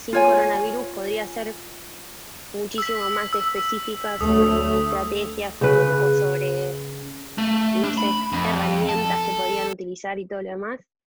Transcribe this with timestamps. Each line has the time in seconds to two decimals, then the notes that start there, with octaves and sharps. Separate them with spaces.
0.13 F4 C#5 G#5
2.78 E6 B6
3.33 E6
4.21 D2 A3 D#6
5.61 C#3 B4
7.38 A3
7.83 D4
7.98 B5
8.32 F2
8.89 A4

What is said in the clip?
sin coronavirus, podría ser muchísimo más específica sobre estrategias sobre, o sobre, no sé, herramientas que podrían utilizar y todo lo demás